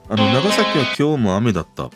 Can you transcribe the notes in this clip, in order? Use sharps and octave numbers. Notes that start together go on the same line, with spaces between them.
F#3 C4
G#3 A3
B3